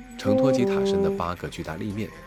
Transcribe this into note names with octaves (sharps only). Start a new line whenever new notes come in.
C4
G3